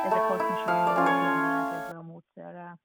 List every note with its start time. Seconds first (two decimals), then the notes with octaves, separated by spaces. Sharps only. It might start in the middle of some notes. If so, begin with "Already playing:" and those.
Already playing: E4 G5 A5
0.11 A3
0.40 E4
0.68 F3 F5
0.87 D5
0.96 C#4 F4
1.06 C#5